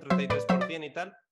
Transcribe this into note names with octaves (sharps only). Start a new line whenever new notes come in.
F#3 C5 E5
A2 B4 D5
F#3 C5 E5
D5